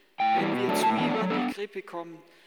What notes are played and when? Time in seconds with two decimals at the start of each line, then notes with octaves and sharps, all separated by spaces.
0.20 A2 G5
0.36 E3 G3 B3
0.52 B2
0.68 F#3 A3 D4
0.82 A2 A5
0.98 E3 B3 D4 G5
1.14 F#3 A4
1.30 B3 D4 A4